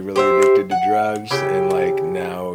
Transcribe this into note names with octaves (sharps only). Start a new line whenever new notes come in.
G4 C5 E5
F#5
C#3 E4 G4 G5